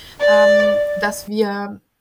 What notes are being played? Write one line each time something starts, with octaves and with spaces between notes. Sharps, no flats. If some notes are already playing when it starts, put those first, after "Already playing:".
D5